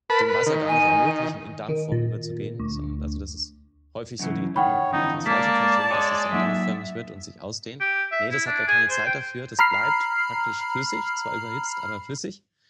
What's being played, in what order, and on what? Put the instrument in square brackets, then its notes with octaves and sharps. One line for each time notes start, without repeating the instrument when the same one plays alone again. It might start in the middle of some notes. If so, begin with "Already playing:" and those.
[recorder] A#4 [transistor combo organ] B4 A5 B5
[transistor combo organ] B4
D#3
[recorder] G#5
[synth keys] D#3
A#2
D2
[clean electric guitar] F#2 C#3 E3
[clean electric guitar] D#3 [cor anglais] C#5 [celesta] F#5 G5 B5
[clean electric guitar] F2 D3 E3 [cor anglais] D#4
[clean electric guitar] G#3 [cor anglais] A#3 [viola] D5 A5 [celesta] B6
[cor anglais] G#3 [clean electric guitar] C#5 G#5
[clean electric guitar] F#3 A#3 D#4 [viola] E5
[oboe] G4
E5
E4
D4
G#4
C5
G5
[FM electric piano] A#5 B5 F6 C7